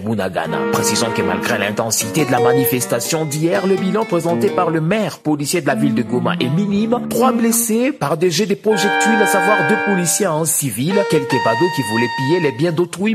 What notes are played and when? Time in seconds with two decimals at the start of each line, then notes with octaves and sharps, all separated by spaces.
0.47 G#3 A#3 E4 G#4 A#4
2.01 F#2
2.19 F#4
2.37 A#4
2.80 G3
3.05 G#4
3.55 G4
3.77 A3
4.01 A4
4.29 A#2
4.47 D#3
5.68 A3
6.05 F3
6.39 E3
6.73 D2
7.17 A#3
8.70 D4 A#4 C#5 G5
10.90 A#4
11.30 A#5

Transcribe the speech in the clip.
Bunagana. Précisons que malgré l'intensité de la manifestation d'hier, le bilan présenté par le maire policier de la ville de Goma est minime. Trois blessés par des jets de projectiles, à savoir deux policiers en civil, quelques badauds qui voulaient piller les biens d'autrui